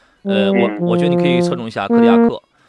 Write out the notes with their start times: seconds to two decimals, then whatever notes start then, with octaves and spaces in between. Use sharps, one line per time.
0.26 G3
0.81 F3
1.90 A#3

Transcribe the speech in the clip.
呃，我嗯我觉得你可以侧重一下柯迪亚克，